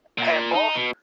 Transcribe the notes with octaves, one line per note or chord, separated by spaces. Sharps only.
A#2
D#4
B2